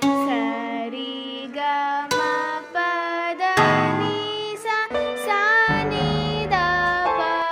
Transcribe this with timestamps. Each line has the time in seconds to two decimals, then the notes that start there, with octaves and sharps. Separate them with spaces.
0.02 C#4
2.11 B4
3.57 A2 D#3 B3 G#4
4.90 B3 D5
5.68 G1 D3 G3
5.97 G#1 D#2
7.05 A4 C5 G#5 A5 C#6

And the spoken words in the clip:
సరి